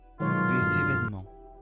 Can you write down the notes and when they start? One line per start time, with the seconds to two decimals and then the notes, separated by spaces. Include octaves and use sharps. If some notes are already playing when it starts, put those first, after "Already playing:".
0.20 B2 D#3 F#3 G#3 F4 C#5
0.54 E2 G2 A#2 D3 D4